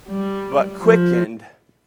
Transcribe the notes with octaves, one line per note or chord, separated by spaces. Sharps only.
G3
F3